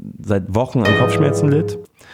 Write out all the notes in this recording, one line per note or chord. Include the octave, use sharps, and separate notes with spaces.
G#2 E3 F3 G3 D#4 G#4 D#5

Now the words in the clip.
seit Wochen an Kopfschmerzen litt.